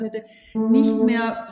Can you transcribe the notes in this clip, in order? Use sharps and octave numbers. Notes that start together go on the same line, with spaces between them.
A3